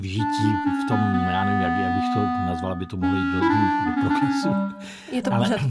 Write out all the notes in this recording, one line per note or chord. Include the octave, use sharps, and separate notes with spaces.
D4
D4
C#4
B3
B3
C#4
E4
D4
B3
C#4
D4
C#4
G3
G3